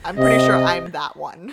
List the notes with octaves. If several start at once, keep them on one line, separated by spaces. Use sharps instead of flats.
C3 D#5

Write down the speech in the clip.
I'm pretty sure I'm that one.